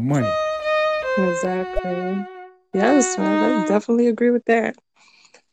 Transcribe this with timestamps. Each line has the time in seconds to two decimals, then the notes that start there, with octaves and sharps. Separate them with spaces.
0.20 D#5
0.62 D#5
1.04 C5
1.48 F#4
2.76 F#4
3.20 D#4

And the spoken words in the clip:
money? Exactly. Yes, man. I definitely agree with that.